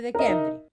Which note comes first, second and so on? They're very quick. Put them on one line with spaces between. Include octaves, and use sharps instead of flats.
A#4 D#5 E5 D#4